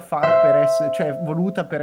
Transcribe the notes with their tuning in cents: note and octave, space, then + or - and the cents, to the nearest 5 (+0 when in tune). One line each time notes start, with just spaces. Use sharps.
C5 +0 E5 +0